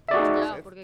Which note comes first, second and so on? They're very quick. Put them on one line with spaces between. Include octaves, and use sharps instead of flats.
E5 D5 F#4 G#4 D#4